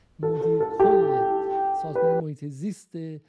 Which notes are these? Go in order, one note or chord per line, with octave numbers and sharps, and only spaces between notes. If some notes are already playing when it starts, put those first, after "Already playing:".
A4
A4
A4
G4
B4